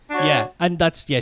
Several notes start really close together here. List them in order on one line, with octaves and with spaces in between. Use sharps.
D4 F#4 C#5